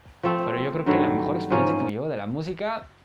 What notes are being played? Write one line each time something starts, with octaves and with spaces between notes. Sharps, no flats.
F3 A3 C4
G2 D#3 F#3 A3
G#2 F3 A#3 C#4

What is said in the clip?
Pero yo creo que la mejor experiencia que me llevo de la música,